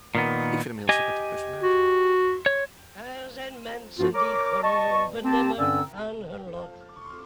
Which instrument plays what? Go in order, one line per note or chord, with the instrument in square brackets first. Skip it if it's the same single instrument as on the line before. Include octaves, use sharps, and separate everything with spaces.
[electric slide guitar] A#2 D#3 B3
G4 D#5 G#5
[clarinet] F#4
[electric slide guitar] C#5
[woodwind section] G2 F3 B3 F4 F#4
A#4 C#5 A#5 D6
D#5 A5 C#6
C4 G4 A5
G2 D3 C4 C#4 D5 E6